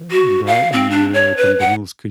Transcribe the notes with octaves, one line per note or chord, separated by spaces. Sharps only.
F#4
F5
C4
D4
C#5
B4
F#5